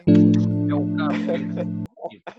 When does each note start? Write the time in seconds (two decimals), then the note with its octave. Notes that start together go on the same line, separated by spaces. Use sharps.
0.07 A2 F3 A3 D4